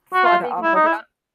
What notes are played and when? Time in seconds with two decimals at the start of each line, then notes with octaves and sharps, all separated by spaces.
0.13 F#4
0.24 F4
0.63 E4
0.75 D#4
0.87 E4